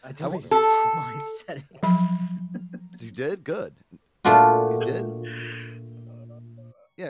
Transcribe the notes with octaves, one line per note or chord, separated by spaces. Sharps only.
A4
F3 F#3 B5
A#2 A3 D4 F4 F#4